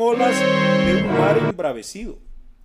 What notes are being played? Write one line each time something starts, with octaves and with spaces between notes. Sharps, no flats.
D#3 G3 C4 C5 C#5 C6
A#2 D3 D#3 A#3 E4 F#4